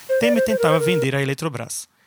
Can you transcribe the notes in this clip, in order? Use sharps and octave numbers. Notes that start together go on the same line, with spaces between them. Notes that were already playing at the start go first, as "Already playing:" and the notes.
C5
D5
C5
C5
A#4
C5
A#4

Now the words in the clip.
Temer tentava vender a Eletrobras.